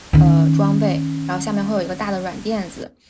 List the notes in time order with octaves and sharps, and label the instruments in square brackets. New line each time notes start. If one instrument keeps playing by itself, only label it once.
[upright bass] D#3 C#4